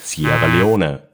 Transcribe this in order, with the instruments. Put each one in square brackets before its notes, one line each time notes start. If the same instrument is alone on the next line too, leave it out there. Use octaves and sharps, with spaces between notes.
[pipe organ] A#2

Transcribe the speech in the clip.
Sierra Leone